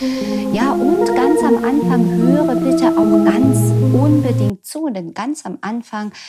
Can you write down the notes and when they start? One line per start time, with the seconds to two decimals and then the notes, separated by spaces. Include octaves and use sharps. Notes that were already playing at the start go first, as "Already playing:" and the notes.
Already playing: C4
0.21 G#3
0.61 F4
1.01 A#4
1.41 A#3
1.82 F3
2.21 E4
2.62 E4
3.03 G#3
3.43 A#2
3.82 C4
4.24 A#2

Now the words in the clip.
Ja, und ganz am Anfang höre bitte auch ganz unbedingt zu, denn ganz am Anfang